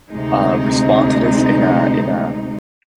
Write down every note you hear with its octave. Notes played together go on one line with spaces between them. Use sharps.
D2 C3 G#3 D#4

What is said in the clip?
uh, respond to this in a in a